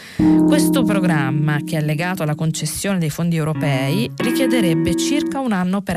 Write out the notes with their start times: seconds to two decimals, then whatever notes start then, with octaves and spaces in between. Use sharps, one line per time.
0.19 F3 G#3 C4 D#4
3.55 C#3
4.20 F#3 B3 E4 F#4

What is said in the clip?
questo programma, che è legato alla concessione dei fondi europei, richiederebbe circa un anno per